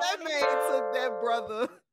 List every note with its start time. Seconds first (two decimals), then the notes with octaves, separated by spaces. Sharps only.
0.41 A4 C5 D5 F5